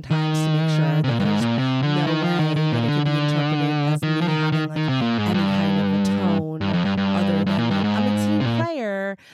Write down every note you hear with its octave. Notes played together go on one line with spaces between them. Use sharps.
D#3
C3
A#2
G2
G#2
A#2
C3
D3
D#3
F3
D#3
D#3
A#2
D3
D3
D#3
F3
D#3
D#3
D#3
C3
A#2
G#2
G2
G2
F2
G2
G2
G2
A#2
G2
G#2
C3
A#2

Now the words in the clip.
times to make sure that there's no way that it could be interpreted as me having like any kind of a tone other than like I'm a team player,